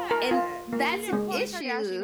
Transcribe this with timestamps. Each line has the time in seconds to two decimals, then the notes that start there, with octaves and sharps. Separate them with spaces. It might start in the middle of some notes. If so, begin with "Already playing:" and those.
Already playing: F4
0.11 A#4
0.31 F4
0.73 A#3
1.13 G#3